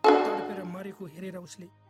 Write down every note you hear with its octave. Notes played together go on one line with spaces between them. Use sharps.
D4 F#4 A4